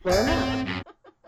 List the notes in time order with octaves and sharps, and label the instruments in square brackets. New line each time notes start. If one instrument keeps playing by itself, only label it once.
[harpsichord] A2 D5 F#5 [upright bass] D4 F4
[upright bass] G#1 E2 [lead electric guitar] C4
[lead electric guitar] F#2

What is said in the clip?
Why not?